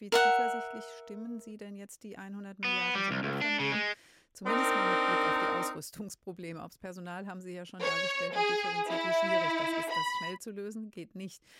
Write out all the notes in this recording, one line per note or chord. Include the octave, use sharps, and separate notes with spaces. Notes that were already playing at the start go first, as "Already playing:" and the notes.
A#4 E5 F#5
B3
G3
C2
C#2
D4
C#3
G#3
C4 D4 D#4 A#4
C#5
G#4
E4
B5